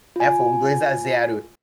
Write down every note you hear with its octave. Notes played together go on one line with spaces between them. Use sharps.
F4 G#5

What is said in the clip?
né? Foi um 2 a 0